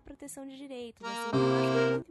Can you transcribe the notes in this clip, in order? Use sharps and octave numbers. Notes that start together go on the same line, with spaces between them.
A#3 A#4
C3 A#3 E4 C5
A#4